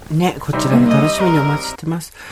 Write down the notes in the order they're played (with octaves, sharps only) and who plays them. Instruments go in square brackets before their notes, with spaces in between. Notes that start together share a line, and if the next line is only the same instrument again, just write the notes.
[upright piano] C3 D#3 G3 C4 D#4
[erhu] D#5
A#4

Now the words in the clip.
ね、こちらも楽しみにお待ちしてます。